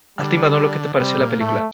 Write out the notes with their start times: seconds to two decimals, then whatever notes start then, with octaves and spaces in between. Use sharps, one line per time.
0.19 D3 G3
1.00 C3 G3
1.20 A#2
1.40 A2 A3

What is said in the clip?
A ti, Manolo, ¿qué te pareció la película?